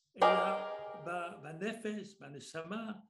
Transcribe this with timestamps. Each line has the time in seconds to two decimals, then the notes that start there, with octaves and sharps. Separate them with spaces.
0.21 G4 G#4 A#4 D#5 G5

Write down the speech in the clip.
אלא בנפש, בנשמה,